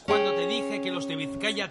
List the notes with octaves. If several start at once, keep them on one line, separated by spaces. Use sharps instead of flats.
C#4 G#4 G5